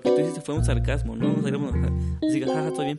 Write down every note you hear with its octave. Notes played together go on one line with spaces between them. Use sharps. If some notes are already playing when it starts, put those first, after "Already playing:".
C4 D4 F#4 B4 D5
A#1 A#2
C3 F3 G3 A3 D4
D#2 C3 F3
D#4
C4 F#4 C5 G5